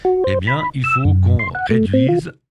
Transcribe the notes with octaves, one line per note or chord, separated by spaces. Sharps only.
F#4
C5
B5
E6
F#2
C6
F#5
A3
C4
F4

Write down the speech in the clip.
eh bien, il faut qu'on réduise